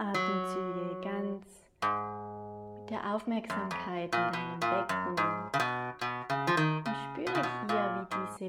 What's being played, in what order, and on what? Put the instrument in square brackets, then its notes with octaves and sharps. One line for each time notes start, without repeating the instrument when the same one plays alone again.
[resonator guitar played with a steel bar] F#3
G#2
F#2
F2
A#2
B2
A#2
F#2
G#2
C#3
B2
B2
C#3
F3
D#3
C#3
B2
C#3
B2
A#2
G#2